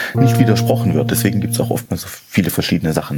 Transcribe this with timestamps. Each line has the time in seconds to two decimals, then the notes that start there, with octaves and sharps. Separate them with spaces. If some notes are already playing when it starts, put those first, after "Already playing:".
0.15 A#2 A#3